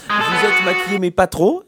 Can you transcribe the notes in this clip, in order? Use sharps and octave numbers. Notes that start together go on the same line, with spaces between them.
G#3
A4
B3
F#4